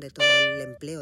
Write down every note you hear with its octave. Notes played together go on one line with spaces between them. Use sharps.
D5